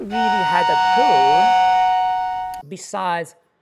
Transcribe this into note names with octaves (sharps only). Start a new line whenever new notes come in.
F#5 A#5